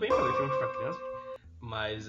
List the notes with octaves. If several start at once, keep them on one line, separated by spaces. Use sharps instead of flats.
C5 C#6 D6